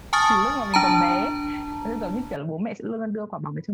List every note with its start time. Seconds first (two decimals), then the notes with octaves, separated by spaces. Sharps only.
0.13 G#5 A5 C#6 D#6 F6 A6
0.74 D4 A5 A#5